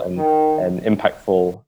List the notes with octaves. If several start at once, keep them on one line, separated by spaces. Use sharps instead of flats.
D#3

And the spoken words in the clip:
and and impactful